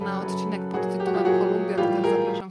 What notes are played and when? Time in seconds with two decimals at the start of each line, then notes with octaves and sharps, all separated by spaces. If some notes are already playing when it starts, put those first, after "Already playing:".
Already playing: F#2 C#3 F#3 A4 B4
0.21 F#2 C#3 F#3
0.74 A#2 F#3 F#4 G#4
1.00 G4
1.07 F#4
1.14 F4 G4
1.25 A#2 F#3 F#4 G#4
1.77 A2 E3 G3 F4 G4
2.04 G#4 A#4